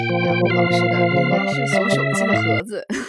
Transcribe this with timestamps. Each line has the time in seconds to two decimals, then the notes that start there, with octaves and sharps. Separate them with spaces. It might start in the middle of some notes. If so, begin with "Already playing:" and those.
Already playing: A#2 G5
0.09 F3
0.30 A#2
0.45 G5
0.50 F3 F5
0.70 A#2
0.91 F3
1.11 C#3
1.31 G3
1.52 C#3
1.72 G3 E5
1.92 C#3
2.12 G3
2.33 A2 F5